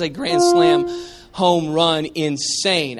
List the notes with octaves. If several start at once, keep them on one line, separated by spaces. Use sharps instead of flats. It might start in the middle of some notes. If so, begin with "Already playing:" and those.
F4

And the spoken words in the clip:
a grand slam home run insane.